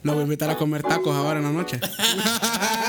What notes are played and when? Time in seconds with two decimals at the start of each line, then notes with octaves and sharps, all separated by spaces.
0.09 B3 D4 A4
0.46 E3 B3 D4 F#4 A4
0.84 A3 D4 F#4 G#4 D5
0.97 F#4
1.09 G#4
1.21 E3 A3 D4
1.40 G#4
1.58 B3 D4 F#4 G#4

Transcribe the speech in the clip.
Lo voy a invitar a comer tacos ahora en la noche.